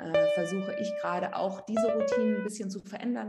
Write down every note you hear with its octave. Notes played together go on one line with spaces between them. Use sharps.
D5
E5
D5
C#5
B4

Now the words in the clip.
äh, versuche ich gerade auch diese Routinen ein bisschen zu verändern.